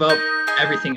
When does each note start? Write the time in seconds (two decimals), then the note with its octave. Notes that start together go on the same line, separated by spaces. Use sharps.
0.09 D#4 A#4 D#5 G6
0.47 D#4 G#4 D#5 G#5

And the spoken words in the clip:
up everything